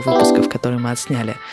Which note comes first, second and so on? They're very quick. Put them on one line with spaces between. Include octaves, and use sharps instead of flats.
E4 B3 G4 D4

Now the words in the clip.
выпусков, которые мы отсняли.